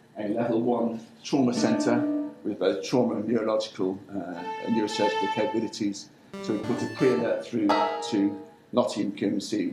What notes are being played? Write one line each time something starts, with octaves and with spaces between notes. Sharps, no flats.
A3 B3 D4 D#4
A4
A4
G3
A2 D4
A5
A4 D5
G#4 A#4 E5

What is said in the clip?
a level one trauma centre with both trauma and neurological, uh, neurosurgical capabilities. So we put a pre alert through to Nottingham QMC.